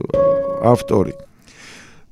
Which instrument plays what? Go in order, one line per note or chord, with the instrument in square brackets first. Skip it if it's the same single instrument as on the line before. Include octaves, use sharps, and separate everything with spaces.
[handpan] C#5